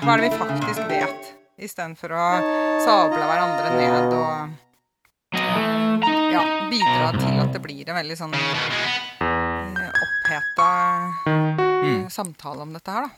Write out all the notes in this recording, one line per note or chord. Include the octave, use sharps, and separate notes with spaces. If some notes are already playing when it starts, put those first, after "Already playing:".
C#3
E4
A3
C#3
A#2
A3
G4
C#5
D#4 C#5 A5
F4 D#5 A#5
B2
A#5
F#3 D#5
A3
D#4 A#5
D#4
B2 A#5
C2 G#2
C#3
B2 D#3
B2 G#3
B3
E2
G6
G#6
G#6
C#6
D#3
F#4